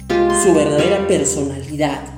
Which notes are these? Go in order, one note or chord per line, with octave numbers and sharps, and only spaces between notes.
G#3 F4 G4
C6
G3 C#5 F5 B5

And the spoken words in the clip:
su verdadera personalidad,